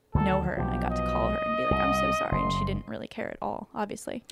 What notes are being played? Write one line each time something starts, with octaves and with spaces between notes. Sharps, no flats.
D2 D#3 F#3 A4
B1 B2 F3 G4
D#5
C2
F#1 C6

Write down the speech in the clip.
know her and I got to call her and be like, "I'm so sorry." And she didn't really care at all, obviously.